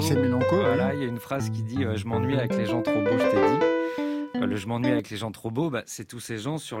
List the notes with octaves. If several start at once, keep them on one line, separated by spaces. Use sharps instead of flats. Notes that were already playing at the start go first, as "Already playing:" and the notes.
Already playing: G2
B4
C5
B4
A2
G2
G2 A4
B2
G3 C5
E4
D4 D5
B4
C4
D5
C5
D4 G4
A4
E4 B4
D4
B3
D4